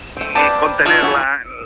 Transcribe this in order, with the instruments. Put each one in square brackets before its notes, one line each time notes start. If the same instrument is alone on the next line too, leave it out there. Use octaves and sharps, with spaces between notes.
[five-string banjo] A3 C4
[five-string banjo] A#3 C4 G4 [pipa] B4 D5 A5
[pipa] E3 F3 A3 [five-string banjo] F4 B4
[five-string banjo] C#4 E4 F#4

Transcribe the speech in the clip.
eh, contener la,